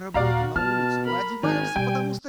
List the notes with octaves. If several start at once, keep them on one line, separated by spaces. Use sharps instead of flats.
D#2 A#2 F#4 D5 F5 A#5
B2 F4 A5 F6
A#4 B5
G#1 D#3 G#5
B2 G3 G5